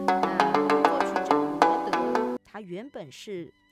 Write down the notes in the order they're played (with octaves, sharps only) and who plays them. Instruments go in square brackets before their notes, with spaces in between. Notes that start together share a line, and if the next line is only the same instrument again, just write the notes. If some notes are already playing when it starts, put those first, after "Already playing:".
Already playing: [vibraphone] G3 C#4 F#4 C#5
[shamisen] F#3
E3
C#3
D3
[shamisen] D3 [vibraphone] C#4 E4 G4 D5 F#5
[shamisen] E3
G3
F#3
D3
E3
[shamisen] E3 [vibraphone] B3 F#4 B4
[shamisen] A3